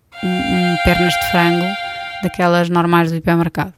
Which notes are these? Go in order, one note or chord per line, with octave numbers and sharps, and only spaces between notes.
F5 G5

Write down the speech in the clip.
um, um pernas de frango daquelas normais do hipermercado.